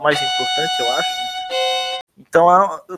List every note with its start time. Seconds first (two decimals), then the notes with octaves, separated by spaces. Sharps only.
0.11 F#5
1.50 C5 F#5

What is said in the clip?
mais importante, eu acho, né? Então a-